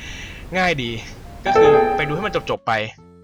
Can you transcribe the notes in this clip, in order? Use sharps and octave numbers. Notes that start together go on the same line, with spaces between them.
G5
A4
G#4
G5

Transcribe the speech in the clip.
ง่ายดีก็คือไปดูให้มันจบๆไป